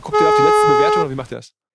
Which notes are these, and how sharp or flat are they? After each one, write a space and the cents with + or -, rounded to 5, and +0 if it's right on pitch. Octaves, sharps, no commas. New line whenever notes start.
G#4 +30